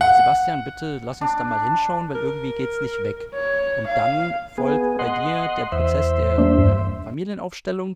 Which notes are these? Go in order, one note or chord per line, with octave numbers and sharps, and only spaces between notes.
F#5
D4
A#4
C#5
F5
B3 G#4
D#5 F#5 C6
E2 C5 E5
G3 A#3 D4
G2